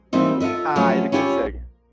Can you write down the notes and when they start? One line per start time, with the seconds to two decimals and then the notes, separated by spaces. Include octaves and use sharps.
0.13 E3 G3 A#3 C4 D#4
0.40 F4 A4 B4 D#5 E5
0.76 F3 F#3 A3 B3 C#4
1.12 C#4 E4 F4 G4 A#4 C#5